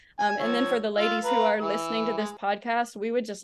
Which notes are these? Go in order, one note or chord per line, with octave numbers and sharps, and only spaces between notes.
G#5
F3 C#5 E6
F4 F5 E6
B4 F5 A#5
E3 E6
G#3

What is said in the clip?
Um, and then for the ladies who are listening to this podcast, we would just